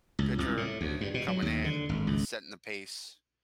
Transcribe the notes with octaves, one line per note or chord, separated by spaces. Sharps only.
C#2
C2
A2
D2
G2
B2
F#3
D#2
D3
G#1
C#2